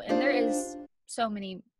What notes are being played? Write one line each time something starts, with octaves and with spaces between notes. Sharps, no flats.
D4 D#4 F4 G4 C5 D5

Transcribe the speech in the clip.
And there is so many